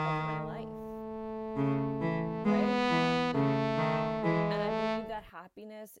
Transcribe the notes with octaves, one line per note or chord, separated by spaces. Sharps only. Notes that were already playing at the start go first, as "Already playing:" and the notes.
Already playing: D#3
A3
C#3
E3
G#3 B3
E3
C#3 A3
D#3
E3 G#3
A3